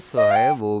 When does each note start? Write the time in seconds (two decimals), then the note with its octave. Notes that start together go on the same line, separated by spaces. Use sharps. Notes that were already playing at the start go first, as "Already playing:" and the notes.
0.17 D#5
0.31 F5
0.36 G5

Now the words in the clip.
سو ہے وہ